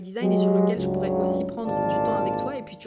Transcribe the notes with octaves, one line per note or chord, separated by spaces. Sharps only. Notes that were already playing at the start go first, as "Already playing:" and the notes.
F#3 G#3 G4
C#2 G2 F#3
G#1 D2 A#2 D5 F5 A5